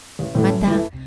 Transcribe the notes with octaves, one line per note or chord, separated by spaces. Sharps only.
A1
A2 E3 A3 C#4
F#2
E3 A3 E4